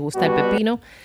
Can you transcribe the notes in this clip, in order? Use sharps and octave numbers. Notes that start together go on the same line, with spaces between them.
B2 G3 B3 F#4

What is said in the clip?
gusta el pepino,